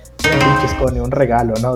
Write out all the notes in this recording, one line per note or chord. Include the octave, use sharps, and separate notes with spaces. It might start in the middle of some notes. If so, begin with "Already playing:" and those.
D#4
C#3
C4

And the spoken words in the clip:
ten pinches Connie, un regalo, ¿no?